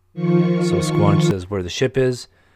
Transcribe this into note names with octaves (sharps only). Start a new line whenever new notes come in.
D#3 F3 F4 C#6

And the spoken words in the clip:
So Squanch says where the ship is.